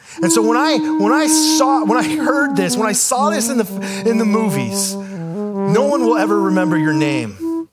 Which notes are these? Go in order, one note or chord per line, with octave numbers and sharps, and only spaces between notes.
E4
D#4
D#4
C#4
B3
G#3
A#3
G3
E3
G#3
G3
G#3
E4
D#4
E4
D#4
E4